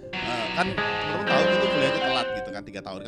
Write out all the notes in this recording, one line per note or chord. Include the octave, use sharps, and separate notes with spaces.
B1 F#3
G#2 G#3 A5
G2 F3 C4 C5 G6
F#5 G6